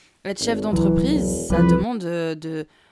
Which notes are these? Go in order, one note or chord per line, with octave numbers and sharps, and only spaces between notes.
G#1
C2 D3 E3 F#3
E1
C2 F2 D3 E3 G3 B4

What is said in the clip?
Être chef d'entreprise, ça demande de, de,